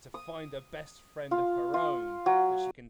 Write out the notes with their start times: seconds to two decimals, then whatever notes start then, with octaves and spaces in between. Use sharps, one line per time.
0.14 D#6
1.31 F4
1.74 F4
2.26 F#3